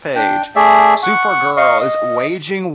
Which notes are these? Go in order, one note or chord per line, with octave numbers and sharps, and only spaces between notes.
D4 G5
A3 G#4 D5 E5
F#5 C#6
D#5 F5 C#6
D#5